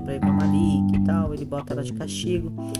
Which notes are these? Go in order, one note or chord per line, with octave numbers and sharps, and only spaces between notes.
G2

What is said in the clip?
para ir o Malik e tal, ele bota ela de castigo,